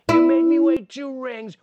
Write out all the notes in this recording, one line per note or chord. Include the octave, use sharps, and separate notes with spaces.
E4